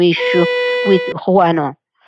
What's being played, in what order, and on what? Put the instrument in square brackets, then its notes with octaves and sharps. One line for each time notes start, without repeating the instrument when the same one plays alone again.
[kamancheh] B4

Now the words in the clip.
issue with Ruano.